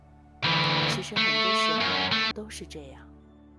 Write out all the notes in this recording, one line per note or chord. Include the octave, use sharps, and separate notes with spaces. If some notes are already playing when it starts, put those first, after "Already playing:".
D2 E3
A3
F#2
A3